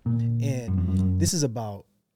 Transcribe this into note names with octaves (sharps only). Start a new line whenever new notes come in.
A#2
F#2
F2
F#2
F#2